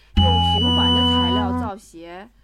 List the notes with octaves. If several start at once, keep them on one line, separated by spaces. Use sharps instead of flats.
F2 G#5 F#7
B3